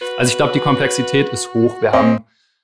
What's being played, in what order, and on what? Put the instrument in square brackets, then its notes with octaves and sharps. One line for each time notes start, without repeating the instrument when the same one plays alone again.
[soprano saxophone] F#4 [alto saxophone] B4
[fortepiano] C4 [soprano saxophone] C#4 [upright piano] D#5